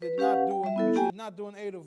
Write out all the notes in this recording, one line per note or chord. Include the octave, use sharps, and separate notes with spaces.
B4
C#4 G4 B4 F5 F#5
G5
G3 E5
B3 E4 A4
A#3 G4 G5 G#5